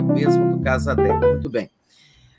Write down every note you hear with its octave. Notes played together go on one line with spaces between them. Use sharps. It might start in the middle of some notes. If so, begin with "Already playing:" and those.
Already playing: C3 E3 G3 C4 E4
D4
F4
E2 D3 A3
G4
A4
B4